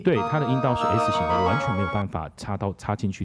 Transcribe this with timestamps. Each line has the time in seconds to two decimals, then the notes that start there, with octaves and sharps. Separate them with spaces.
0.15 A#3 D#6
0.31 A#3
0.48 D#4
0.64 A#3
0.80 D#4 E6
0.97 D#4 D#6
1.13 A#3 C#6
1.29 A#3 B5
1.46 C#4 C#6
1.62 C#4
1.78 C#4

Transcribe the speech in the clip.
对，他的阴道是 S 型的，我完全没有办法插到插进去。